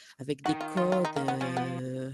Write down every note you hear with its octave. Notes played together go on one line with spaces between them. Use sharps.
D#3 F#4
F4
F4
F4
D#4
A#3
B3
F3 C#4
B3